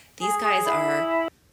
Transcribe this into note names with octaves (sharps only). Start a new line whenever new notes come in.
G#4
G#4
E4